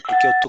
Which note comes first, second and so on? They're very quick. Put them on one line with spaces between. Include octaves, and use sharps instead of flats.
E6 F#5 A6